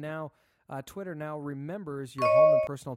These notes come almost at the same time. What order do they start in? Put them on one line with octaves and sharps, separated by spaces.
C#6 D#5 C#5